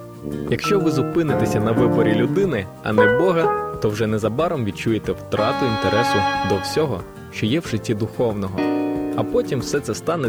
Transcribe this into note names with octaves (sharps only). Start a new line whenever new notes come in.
D2
D#3 E6
D2 G#2 F3
D3 F3
B4
G#4
C#4 G#5
D4 F#4 A#4 D#5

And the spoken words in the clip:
Якщо ви зупинитеся на виборі людини, а не Бога, то вже незабаром відчуєте втрату інтересу до всього, що є в житті духовного, а потім все це стане